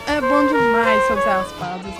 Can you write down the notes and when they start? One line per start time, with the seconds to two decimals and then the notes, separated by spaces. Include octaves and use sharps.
0.22 C5
0.53 A#4
0.85 C5
1.16 C#5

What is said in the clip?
É bom demais fazer as pazes.